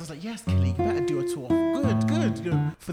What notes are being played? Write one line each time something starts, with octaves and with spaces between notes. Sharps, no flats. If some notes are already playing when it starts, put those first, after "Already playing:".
F#2
F4
E4
A2
D3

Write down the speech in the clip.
I was like, yes, Kelly, you better do a tour. Good, good, you know, for